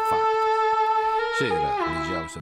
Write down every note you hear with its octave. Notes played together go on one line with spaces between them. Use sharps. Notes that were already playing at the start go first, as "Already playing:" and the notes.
Already playing: A4
A#4
G#4
E4